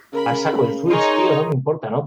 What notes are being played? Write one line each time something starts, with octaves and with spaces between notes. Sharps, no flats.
C#3 A#4 B5
D#4 G#4 A#4 C#5 C6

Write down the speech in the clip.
a saco en Switch, tío, no me importa, ¿no?